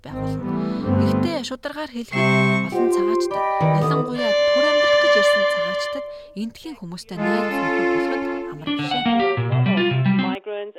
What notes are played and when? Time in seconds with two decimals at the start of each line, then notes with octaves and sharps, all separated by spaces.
0.12 G#1 D#3 C4
0.42 E3 G3 A3 B3
0.81 G2 D3 G3 A3 B3 C4
2.12 C3 G3 C4 E5 C#6
2.72 F4 G4 C5 D#5 F#5
2.91 C5 C6
3.31 G4 D5 D#5 G5 B5
3.60 D#3 E3
3.81 E3 B3 A4 D#6
4.18 D5 C6
7.17 G#3 F4 A4
7.51 C#4
8.67 D4
8.79 D3
8.91 F#5
9.06 A#3
9.19 G4
9.37 A#2
9.52 B2
9.66 G3
9.77 F4
9.91 C3
10.06 G3
10.19 C4